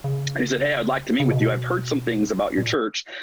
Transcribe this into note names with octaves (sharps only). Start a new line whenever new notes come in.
C#3
C#3
B2
A#2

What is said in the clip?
And he said, "Hey, I'd like to meet with you. I've heard some things about your church